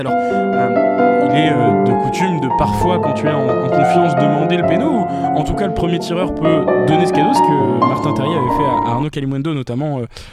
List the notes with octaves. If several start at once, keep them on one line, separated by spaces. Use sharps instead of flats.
B3 F5
G3 F5
B3 F5
D4 E5
B3 F5
D4
F5
D3
F5
G3
A3 G#5
F3
A5
F3
A#5
G#2
A3 A5
A3 D#5
A3 D#5
F3 D#5
F3 F5
F#5
F3 F5
G#3 D#5
F3
F#2 E5
F3
F5
C#3
F#5
C#3
A3 F5
F#3
A3
D4
F#3 D#5
F#3 D5
F#3 G5
D4 G#5
F#3 A#5
A2
D4 C6
A2
A#3 C6
B5
D4 A#5
B5
A2 A#5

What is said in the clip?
Alors, il est de coutume de parfois, quand tu es en, en confiance, demander le péno, ou en tout cas le premier tireur peut donner ce cadeau, ce que Martin Terrier avait fait à, Arnaud Calimundo, notamment